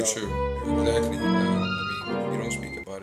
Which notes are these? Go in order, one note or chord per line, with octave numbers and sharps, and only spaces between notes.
C#2 B4
D#2 D3 A#3 D4
G1 A#2 F#3 A#3 E4 G#6
D#6 F6
C#3 G3 A#3 B3 F4
C#2 C7